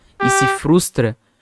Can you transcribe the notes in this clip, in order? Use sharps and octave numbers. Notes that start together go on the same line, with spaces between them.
G4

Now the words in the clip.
e se frustra,